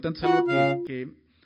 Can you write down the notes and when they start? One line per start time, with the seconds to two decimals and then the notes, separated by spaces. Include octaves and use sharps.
0.24 F4 F#4 F#5
0.48 C#3 F5